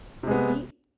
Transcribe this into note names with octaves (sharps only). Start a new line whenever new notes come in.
C3 G#3 B3